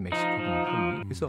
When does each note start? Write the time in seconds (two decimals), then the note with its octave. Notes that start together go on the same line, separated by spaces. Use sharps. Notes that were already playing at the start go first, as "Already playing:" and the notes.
0.12 F3 D#4
0.39 F3
0.67 F3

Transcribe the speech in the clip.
멕시코 등 하위. 그래서